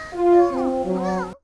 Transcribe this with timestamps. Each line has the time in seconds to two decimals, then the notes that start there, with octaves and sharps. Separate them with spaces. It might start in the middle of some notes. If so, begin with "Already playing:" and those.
0.13 F4
0.51 C4
0.85 F#3